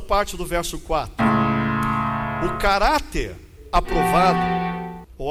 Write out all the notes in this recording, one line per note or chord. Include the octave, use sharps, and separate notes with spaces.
C#2 A2
F3 B3 F#4 G4 A4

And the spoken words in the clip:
parte do verso 4. O caráter aprovado, ou